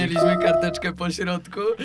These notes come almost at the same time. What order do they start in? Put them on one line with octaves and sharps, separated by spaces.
E5 D#5 F4